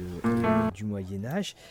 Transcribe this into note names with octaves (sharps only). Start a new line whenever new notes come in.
A#2
A3